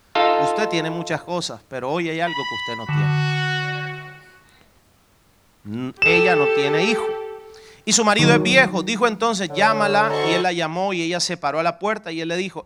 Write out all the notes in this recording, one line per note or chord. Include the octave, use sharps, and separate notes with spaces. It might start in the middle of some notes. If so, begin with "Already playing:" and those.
D#4 F4 A4 F5
B5
D3 F#4 E7
G4 A4 E7
D#3 F#3
D3 C#5
F#4 A4 C5 D#5 G#5 A#5 C#6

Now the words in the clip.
Usted tiene muchas cosas, pero hoy hay algo que usted no tiene. Ella no tiene hijo. Y su marido es viejo. Dijo entonces, llámala. Y él la llamó y ella se paró a la puerta y él le dijo,